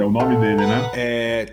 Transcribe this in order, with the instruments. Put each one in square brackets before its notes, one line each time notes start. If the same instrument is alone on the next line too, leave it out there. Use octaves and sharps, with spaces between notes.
[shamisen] A3 F4 F#4 [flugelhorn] A4
[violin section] B4 F#5 [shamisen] A#5